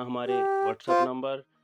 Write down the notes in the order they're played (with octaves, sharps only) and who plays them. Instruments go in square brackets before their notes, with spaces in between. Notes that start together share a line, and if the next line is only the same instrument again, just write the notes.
[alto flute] G4
[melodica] F4 [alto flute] C5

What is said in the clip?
हमारे व्हाट्सएप नंबर